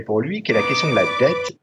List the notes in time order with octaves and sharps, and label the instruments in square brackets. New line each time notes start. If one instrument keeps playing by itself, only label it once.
[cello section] B3 D#4 [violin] D6
[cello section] B4 D5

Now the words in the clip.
pour lui qui est la question de la dette